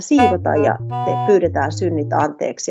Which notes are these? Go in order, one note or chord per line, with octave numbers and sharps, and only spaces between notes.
F#2 B3
G#2
G#3
A#2
A#2
B2 B3
B2
F#2
G#2
A#2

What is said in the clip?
siivota ja pyydetään synnit anteeksi